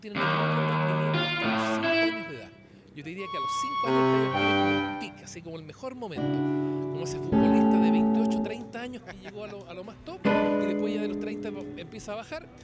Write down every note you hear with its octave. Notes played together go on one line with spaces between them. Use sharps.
D#2
F4
A2
E4
C#6
C3
G2 G5
C#3 D4 E4 F#4
A2 A3 B3 C#4 G4 A4
G#3 D4 B4